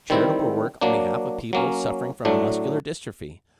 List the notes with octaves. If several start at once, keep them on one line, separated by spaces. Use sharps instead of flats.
D#3 G3 C4 E4
F#3 A#3 D4
F#3 A#3 C#4
A2 F#3 A3 D4